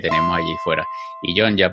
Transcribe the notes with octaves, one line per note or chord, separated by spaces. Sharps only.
E5 C6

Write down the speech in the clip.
tenemos allí fuera. Y John, ya